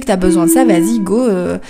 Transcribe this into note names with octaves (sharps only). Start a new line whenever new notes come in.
E4